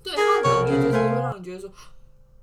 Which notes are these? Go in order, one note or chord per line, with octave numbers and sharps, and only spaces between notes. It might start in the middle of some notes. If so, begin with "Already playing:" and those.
G#4 A#4 A#5 G#6
B1 C3 C#5
C#3
A3 C5 F5 G#5